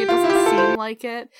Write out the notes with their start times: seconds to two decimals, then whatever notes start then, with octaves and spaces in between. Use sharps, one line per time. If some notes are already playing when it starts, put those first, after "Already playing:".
Already playing: G4
0.09 F4
0.24 E4
0.30 G4
0.35 F4
0.46 A4
0.58 C5